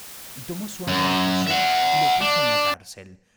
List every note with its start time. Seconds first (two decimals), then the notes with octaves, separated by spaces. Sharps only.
0.88 F#2
1.47 E5 F#5
2.21 D4